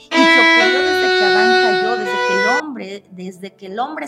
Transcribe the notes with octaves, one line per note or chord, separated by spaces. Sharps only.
E4
F#4
B4